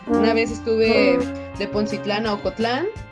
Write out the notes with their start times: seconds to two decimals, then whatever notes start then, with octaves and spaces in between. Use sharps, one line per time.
0.07 A#3 D4
0.86 A#3
0.94 B3 C#4
2.11 A3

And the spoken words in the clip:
Una vez estuve de Poncitlán a Ocotlán,